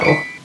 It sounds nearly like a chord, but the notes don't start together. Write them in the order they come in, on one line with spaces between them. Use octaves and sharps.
C#7 D7 B6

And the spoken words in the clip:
och